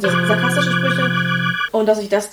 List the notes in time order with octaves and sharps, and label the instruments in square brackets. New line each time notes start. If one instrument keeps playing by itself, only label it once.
[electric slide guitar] C3 F3 C5 [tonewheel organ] D6 F#6 G#6